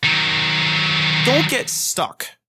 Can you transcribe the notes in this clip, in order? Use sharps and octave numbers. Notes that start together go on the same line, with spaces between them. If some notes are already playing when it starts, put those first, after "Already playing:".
D#3 F#3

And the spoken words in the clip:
don't get stuck,